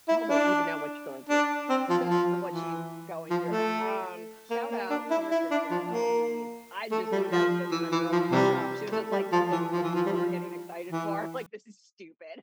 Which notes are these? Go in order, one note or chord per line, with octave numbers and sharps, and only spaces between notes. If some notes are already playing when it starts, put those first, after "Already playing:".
E4
D4
D4
C4
F3
F3
E3
F3
A3
A#3
A#3
D4
E4
E4
D4
F3
A#3
A3
G3
F3
E3
E3
F3
C3 E3 G3
A3
G3
F3
E3
F3
E3
F3
G3
F3
E3